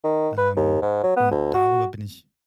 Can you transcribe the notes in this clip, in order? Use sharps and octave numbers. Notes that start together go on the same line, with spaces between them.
D#3
B4
D#2
G#2
F#3
B3
D2
F#4